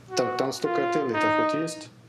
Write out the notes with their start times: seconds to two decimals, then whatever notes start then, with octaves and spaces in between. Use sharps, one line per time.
0.11 F#4
0.62 F4
1.13 D#4